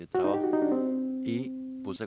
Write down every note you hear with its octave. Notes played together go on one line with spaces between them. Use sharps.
F#4
D#4
G4
F#4
D#4
D4
C4